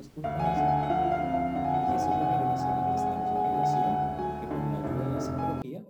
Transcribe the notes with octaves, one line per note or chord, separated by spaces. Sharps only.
D2 F5
G#5
F#5
D3
G#5
F#5
F3 F5
F5
F2
F5
D3 F#5
G#5
F#5
G#5
G#1 F#5
G#5
F#5
F1 G#5
F#5
G#5
F#5
F2
G#5
F#5
G#5
G#3 F#5
G#5
F#5
G#3 G#5
F#5
G#5
F#5
D3 G#5
F#5
G#5
D2 F#5
F#3 G#5
D3
F1
F1
G#5